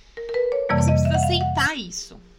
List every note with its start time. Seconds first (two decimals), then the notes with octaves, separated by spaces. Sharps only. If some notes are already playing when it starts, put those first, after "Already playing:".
0.17 A#4
0.29 A#4
0.34 B4
0.52 C#5
0.69 F2 C3 E3 G3 A#3 D5
0.88 D#5
1.05 E5
1.14 F#5
1.23 F5
1.41 F#5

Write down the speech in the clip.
Você precisa aceitar isso.